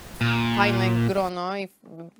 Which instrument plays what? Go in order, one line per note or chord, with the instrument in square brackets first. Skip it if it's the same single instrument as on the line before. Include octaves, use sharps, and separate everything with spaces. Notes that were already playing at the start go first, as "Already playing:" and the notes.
[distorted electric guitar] A#2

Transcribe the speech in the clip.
fajne grono i